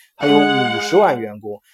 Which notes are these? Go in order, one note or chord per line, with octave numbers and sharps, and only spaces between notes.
G#3 F#5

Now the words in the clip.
它有五十万员工。